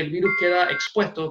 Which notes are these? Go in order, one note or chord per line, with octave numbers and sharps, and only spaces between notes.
C#6 F6 C7
G6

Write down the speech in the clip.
el virus queda expuesto,